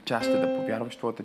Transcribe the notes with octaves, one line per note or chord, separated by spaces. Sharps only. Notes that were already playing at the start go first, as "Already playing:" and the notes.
C4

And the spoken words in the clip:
част е да повярваш, твоята